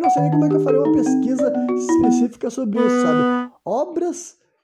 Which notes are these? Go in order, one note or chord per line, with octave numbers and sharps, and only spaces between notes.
F#5
D#3
D4
G4
A4
D#4
C4
D5
B3
F#4
E4
B3
B3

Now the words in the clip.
não sei nem como é que eu faria uma pesquisa específica sobre isso, sabe? Obras,